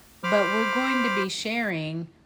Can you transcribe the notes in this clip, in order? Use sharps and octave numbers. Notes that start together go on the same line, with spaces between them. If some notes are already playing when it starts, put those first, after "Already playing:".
C5 B5 D6 F6